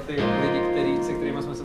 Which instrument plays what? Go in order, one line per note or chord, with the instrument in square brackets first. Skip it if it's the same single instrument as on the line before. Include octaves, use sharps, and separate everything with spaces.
[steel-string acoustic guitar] F3 G#3 A#3 D#4 F4